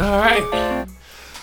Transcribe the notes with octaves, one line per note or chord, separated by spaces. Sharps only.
G#4 D6
D6
A3 F4 C5 D5 F5 A5
C4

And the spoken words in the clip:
All right.